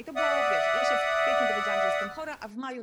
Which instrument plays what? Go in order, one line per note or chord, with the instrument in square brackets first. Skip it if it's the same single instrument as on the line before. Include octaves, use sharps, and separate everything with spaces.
[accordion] D5 E5 F#5 D#6